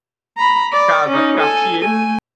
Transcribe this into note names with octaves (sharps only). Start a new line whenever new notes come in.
A#5 B5
D5
C#4 D#4
A4 G#5
A3 G#5